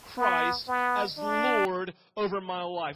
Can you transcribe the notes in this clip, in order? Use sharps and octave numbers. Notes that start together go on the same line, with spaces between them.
B3
B3
D4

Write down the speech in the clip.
Christ as Lord over my life?